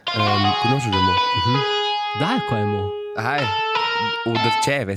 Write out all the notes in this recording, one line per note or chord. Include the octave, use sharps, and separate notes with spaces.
F4
F4
F#4
G#4
B4
B4
G#4
A4
A#4
A4